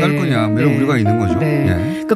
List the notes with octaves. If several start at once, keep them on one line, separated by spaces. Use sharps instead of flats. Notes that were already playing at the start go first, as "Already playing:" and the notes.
Already playing: D4
D#4
F4
E4
D#4
D#4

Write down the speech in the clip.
할 네. 거냐 뭐 이런 네. 우려가 있는 거죠. 네. 예. 그러니까